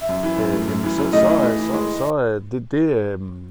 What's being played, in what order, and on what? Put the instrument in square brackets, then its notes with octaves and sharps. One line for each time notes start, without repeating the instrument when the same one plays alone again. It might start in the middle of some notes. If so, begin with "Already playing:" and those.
Already playing: [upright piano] E5
F#2
E3
F#2
A3
F#2
E3
F#2
A3 D#5
E3
A3
E3
G#3